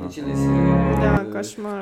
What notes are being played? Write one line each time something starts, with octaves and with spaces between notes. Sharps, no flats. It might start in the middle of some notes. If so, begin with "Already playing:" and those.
C#2 C#3 F3